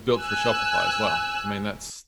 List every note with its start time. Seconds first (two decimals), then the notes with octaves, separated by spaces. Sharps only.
0.17 G#5 E6 F#6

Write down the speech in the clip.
built for Shopify as well. I mean, that's